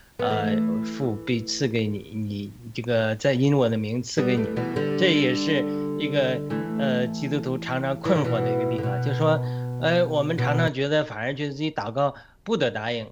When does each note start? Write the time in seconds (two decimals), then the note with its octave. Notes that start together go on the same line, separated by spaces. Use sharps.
0.19 B3
0.30 E3 A3
4.17 G3 B3
4.36 E3 A3
4.56 B2 E3
4.76 D3 G3
6.50 E3 A3
8.05 E3
8.15 D3
8.24 B2 E3
8.78 D3
8.83 B2
10.38 B2 E3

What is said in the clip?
呃，父必赐给你，你这个在因我的名赐给你们，这也是一个呃基督徒常常困惑的一个地方，就说。呃，我们常常觉得，反而觉得自己祷告不得答应。